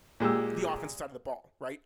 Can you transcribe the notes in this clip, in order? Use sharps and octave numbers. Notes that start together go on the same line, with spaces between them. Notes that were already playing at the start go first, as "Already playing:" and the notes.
A#2 G#3 G4 E6